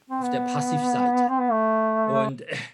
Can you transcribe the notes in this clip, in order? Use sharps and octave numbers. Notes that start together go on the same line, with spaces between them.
C4
B3
C4
B3
A3